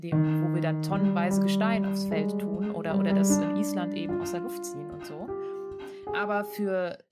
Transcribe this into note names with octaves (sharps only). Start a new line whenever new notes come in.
D#3
G3
G3
G#3
G3
G3
D4
F4
G4
G#4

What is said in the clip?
dem, wo wir dann tonnenweise Gestein aufs Feld tun oder, oder das in Island eben aus der Luft ziehen und so. Aber für